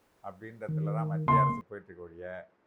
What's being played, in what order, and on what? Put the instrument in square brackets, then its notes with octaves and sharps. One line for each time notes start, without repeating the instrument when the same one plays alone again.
[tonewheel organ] D#3
[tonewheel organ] C#3 A#3 [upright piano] C6